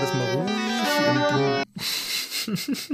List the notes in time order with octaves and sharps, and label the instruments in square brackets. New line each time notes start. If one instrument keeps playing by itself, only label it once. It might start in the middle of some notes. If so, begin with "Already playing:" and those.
Already playing: [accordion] F#3 [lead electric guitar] G4
[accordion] B3
[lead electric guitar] G4
F#4
G4
E4
[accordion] D4 [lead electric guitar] F#4
[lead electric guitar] G4
[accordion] C#3
[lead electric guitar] F#4